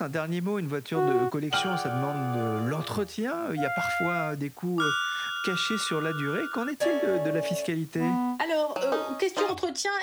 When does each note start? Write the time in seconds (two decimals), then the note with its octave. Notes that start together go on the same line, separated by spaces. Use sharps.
0.95 F#4
1.53 F4 G#4 D5 F#5 G5 F6 F#7
3.58 F5
4.78 D6 F6 F#6
6.80 A3 C#4 D5 G#5
7.97 B3
8.76 F#3
8.92 C#4 D#4
9.37 D#4 F4 C5 D#5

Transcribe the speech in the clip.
un dernier mot, une voiture de collection, ça demande de l'entretien. Il y a parfois des coûts euh, cachés sur la durée. Qu'en est-il de, la fiscalité? Alors, euh, question entretien,